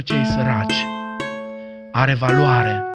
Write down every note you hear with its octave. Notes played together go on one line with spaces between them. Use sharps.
A3
C5
C#5
F#4